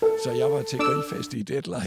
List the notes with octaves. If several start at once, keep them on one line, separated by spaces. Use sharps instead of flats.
A4
D4 D6 E6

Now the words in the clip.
så jeg var til grillfest i Deadline.